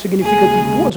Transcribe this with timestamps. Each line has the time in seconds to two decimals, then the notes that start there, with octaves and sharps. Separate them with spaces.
0.20 D#2 C#3 G#3 G#4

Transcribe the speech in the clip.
significa que duas